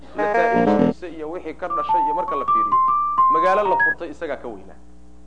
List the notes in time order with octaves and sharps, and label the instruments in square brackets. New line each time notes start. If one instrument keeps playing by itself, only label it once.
[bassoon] G#3
A#3
[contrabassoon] A#1
[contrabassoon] G#2 [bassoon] D3
[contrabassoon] E1
[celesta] D6
A5
C#6
D6
C6
D6
C6
A#5
G#6